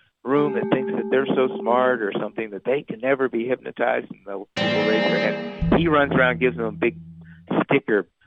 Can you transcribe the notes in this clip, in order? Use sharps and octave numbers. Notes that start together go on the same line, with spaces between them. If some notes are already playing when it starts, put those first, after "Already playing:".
G#3 A3 G4
E3 G3 A#3 C4 G#4
F2 E3